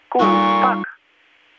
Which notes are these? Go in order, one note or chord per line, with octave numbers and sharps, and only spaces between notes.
A#2 G3 D#4 F4 C#6